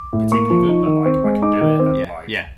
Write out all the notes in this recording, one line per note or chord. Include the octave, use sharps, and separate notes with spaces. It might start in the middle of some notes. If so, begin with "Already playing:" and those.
Already playing: D6
A2
A#3 C#6
F3
D#4
D#3
C4
G#3
D#4 D6
D#3
C4